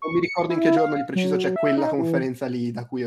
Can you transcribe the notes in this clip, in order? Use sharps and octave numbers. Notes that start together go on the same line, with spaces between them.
C#6
C#7
E4
F5
F#3
E5
D#4
E3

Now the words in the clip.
non, mi ricordo in che giorno di preciso c'è quella conferenza lì da cui è